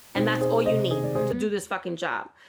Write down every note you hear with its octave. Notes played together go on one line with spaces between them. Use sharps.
B2 C4 D#4
G#4 C5
C3 C5 D#5
D#3 G#4 C5
D5
C3 G#4 C5